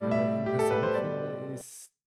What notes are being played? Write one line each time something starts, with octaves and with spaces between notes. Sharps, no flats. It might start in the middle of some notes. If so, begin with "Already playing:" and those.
Already playing: A2 G3 D5
E5
G4
A4
B4
C5
B2 G3 D5